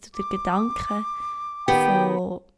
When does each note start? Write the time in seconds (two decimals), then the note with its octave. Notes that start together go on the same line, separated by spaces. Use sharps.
0.15 D6
1.68 D#3 B3 G4 G5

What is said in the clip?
du den Gedanken von